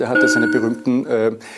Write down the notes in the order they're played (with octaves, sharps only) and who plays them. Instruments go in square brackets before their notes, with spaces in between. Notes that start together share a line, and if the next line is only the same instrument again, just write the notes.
[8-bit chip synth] D#4 F#6 [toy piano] C5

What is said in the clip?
Er hatte seine berühmten, äh,